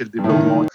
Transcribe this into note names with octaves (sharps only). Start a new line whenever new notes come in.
G2
A2
D#3